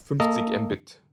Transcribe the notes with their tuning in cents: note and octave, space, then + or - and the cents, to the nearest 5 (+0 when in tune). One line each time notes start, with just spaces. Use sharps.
A#3 -25 A4 +0 D#5 +0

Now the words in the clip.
50 Mbit